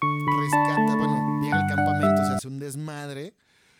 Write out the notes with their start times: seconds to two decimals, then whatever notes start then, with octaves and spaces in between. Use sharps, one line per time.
0.02 D3 C#6
0.27 D3 B5
0.53 D4 A5
0.77 A3 A5
1.02 D3
1.28 D3
1.52 G2 F#5
1.78 D4 F#5
2.03 G3 E5